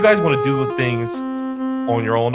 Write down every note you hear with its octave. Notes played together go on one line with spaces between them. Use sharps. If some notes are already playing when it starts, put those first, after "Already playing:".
Already playing: G#4
F4
C4
C4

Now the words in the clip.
guys want to do things on your own